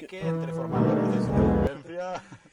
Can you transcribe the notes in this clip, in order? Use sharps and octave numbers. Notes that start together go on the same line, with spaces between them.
E3
B2 D3 D#3 G3 A3 A#3
F1 C2 F2 D3 G#3 B3